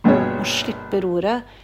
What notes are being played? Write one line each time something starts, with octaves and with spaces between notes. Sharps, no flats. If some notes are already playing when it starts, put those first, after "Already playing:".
A#1 G2 B2 G#4 C#5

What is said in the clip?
å slippe roret,